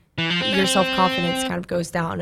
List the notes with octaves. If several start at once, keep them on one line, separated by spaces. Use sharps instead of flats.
E3
F3
C4
C#4
C4